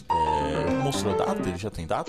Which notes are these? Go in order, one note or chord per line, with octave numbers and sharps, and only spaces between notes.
A#5
A5
C#3
G#1
C4
G5
G2
A4
G#3
C3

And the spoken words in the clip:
É, eu- mostrou data? Ele já tem data?